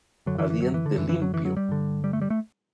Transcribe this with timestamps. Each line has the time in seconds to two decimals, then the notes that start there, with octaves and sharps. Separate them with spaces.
0.26 F#2 D3 F#3
0.38 E3
0.50 E3
0.62 F#3
0.74 E3
0.86 D3
0.98 F#2 D3 E3
1.09 E3
1.22 F#3
1.34 E3
1.45 F#3
1.57 G3
1.69 G2 D3
2.04 G3
2.13 A3
2.22 G3
2.30 A3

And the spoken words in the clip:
a diente limpio